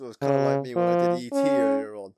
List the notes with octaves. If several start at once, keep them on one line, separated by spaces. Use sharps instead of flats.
C#3
F3
C#4